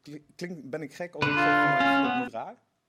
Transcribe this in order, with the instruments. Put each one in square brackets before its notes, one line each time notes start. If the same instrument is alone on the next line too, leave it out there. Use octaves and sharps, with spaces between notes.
[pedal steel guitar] D3 B4
[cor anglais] F4
[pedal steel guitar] C#4
B3